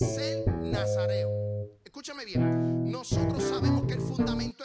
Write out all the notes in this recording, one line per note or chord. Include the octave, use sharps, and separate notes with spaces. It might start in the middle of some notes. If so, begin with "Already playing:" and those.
A2
E2
G#2
B2 E3
A#1 G2 D#3 E3
C2 D3 F#3 G3
F#2 B2 C4 C#4
A1 C3
D#1 D3 A#3